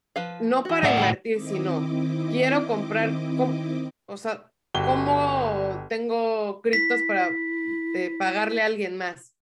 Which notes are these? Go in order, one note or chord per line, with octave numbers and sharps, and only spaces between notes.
F3 B4 F5
E3 F#4
A2 G#4 D5 E5 F#5
D#3 A4 B5
D#3 C4 E4 D#5 D6
G1 F#4 G4 G7
E4 B6